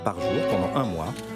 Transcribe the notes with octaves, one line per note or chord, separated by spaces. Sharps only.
C4 F#4 C#5